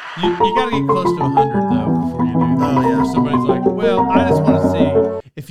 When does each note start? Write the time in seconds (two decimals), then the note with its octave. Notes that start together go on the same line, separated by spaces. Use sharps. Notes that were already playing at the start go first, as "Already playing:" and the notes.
0.23 F3 A5
0.40 A3 A#5
0.57 A3 C6
0.72 C#3 B5
0.89 A3 C6
1.05 F3 B5
1.21 C#3 A5
1.37 A3 G#5
1.54 G3
1.70 E2
1.87 E3
2.02 E2
2.19 E2 B5
2.35 E3
2.41 B5
2.51 C3
2.62 B5
2.68 C3
2.77 B5
2.84 A#3 A#5
3.00 C2 B5
3.17 B2 B5
3.33 B2 C6
3.49 F#3 G5
3.66 F#3
3.82 A#3
3.97 C2 A#5
4.15 F#2
4.30 D#3
4.47 F#2
4.64 F#2
4.80 F#2
4.95 A3